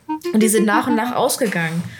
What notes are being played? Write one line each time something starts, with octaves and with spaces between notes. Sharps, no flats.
D#4
F4
F#4
F4
D#4
D4
B3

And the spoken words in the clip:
Und die sind nach und nach ausgegangen.